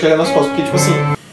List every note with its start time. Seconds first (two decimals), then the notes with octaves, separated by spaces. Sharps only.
0.23 C#4
0.70 D3 C4 A4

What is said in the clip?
carregar nas costas, porque tipo assim,